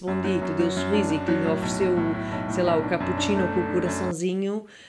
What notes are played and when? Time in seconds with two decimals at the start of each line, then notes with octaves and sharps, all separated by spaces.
0.07 F#2
0.24 F#3
0.41 F#2
0.59 F#3
0.76 F#2
0.93 D4
1.10 F#3
1.28 F#3
1.45 A2
1.62 B1
1.80 B1
1.96 A2
2.14 E4
2.31 B1
2.48 A2
2.66 B1
2.83 D4
3.00 F#2
3.17 D4
3.35 A3
3.52 A3
3.69 D4
3.86 F#2